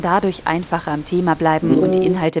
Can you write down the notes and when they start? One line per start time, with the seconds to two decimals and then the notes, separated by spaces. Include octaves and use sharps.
1.63 A2
1.69 C3
1.75 D#3
1.81 F#3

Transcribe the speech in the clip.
dadurch einfacher am Thema bleiben und die Inhalte